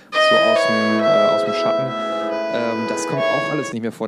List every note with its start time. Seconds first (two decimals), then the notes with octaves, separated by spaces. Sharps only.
0.13 D#3 D#5
0.35 E3
0.56 D#3 C#5
0.68 A2
0.78 B2
0.89 A2
1.00 B2 E5
1.11 G#2
1.22 G#2
1.33 A2
1.44 B2 E5
1.55 A2
1.65 G#2
1.76 A2
1.87 B2 E5
1.99 C#3
2.09 G#2
2.20 A2
2.31 B4
2.75 B2
2.86 C#3
2.96 D#3
3.08 E3
3.18 D#3 C#5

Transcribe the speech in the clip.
so aus dem, äh, aus dem Schatten. Ähm, das kommt auch alles nicht mehr vor.